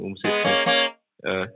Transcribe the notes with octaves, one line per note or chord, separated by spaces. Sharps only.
G#3 B3
A#3 C#4
A#3 C#4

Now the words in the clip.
Umsetzung äh,